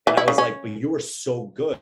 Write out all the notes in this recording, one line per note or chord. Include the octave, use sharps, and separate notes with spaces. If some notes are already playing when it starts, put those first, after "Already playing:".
E3
E4
C#3
C#4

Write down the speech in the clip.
And I was like, but you are so good.